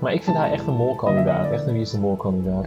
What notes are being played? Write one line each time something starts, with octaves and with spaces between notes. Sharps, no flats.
C3 E3 G#3 A5
D3 F3 A#3 D#5
E5
D#5
D5